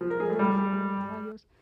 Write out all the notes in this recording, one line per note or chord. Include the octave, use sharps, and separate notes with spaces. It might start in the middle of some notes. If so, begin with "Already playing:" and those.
F3
A#4
G#4
A3
G3